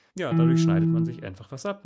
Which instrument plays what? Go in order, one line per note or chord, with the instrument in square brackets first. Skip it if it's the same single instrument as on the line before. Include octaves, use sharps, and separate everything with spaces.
[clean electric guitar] E3